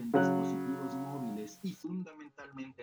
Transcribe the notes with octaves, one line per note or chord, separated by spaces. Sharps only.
C#3 F#3 F#6